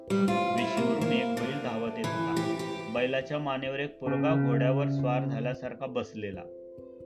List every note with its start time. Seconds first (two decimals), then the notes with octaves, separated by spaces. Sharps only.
0.10 G3
0.28 F4
0.58 E4
0.77 A#3
1.01 A#3
1.37 D3
2.04 E3
2.36 G4
2.59 G4
4.06 C#3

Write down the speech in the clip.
वेशीवरून एक बैल धावत येत होता. बैलाच्या मानेवर एक पोरगा घोड्यावर स्वार झाल्यासारखा बसलेला.